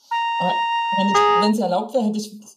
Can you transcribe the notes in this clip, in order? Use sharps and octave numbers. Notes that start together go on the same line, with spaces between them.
A#5
G#4